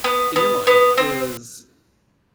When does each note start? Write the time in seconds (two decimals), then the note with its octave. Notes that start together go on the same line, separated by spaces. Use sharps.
0.04 B3
0.36 B3
0.67 B3
0.98 C4